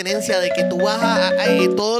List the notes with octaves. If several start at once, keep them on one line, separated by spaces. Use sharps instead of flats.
C#5
F#3 B3 E5
C#5
C#5
E5
F#3 B3 C#5
C#5
F#3 A3 C#4 E5
C#5
C#5
F#3 A3 C#4 B4
F#4